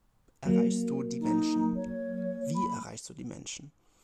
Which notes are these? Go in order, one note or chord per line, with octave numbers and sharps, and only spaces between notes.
F#3 A#3
D#4
C#5
B5